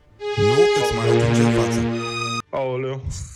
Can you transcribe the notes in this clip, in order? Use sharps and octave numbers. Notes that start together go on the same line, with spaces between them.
G#4
A#2
D#6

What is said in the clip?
Nu îți mai atinge fața. Aoleu.